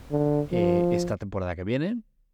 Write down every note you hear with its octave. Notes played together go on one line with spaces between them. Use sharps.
D3
F3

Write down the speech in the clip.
eh, esta temporada que viene,